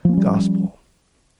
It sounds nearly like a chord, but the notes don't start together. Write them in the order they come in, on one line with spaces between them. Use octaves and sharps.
F3 A#3 C#4 G3